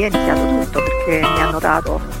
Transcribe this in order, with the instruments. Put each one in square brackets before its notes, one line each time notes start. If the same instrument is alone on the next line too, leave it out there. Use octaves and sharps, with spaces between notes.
[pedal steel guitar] C4 E4
C5
E4 F4 A4 D#5 C#6